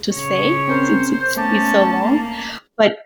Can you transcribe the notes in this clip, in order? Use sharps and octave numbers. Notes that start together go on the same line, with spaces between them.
C#3 C#5
C4 C#4 A#4 C5
A3 B3 C#4 A5 D6
A#3